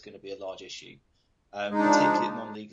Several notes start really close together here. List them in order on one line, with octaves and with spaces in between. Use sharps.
G#3 D#4 D4 F3